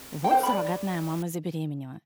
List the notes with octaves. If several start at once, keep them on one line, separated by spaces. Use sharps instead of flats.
G5
C5
A#4
B5
D5